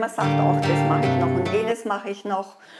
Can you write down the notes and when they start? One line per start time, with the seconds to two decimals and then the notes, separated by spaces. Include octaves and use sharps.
0.20 A2 D3 G3 A#3
0.62 A2 D3 G3 A#3
1.03 G2 C3 F#3 A3
1.45 F#3 A3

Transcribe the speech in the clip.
man sagt, ach, das mache ich noch und jenes mache ich noch.